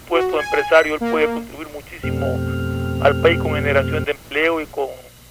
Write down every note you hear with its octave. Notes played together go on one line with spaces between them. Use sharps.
F#4
G#5
B6
A#3
F2 B2 A3 C4 G4 F6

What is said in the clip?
puesto de empresario, él puede contribuir muchísimo al país con generación de empleo y con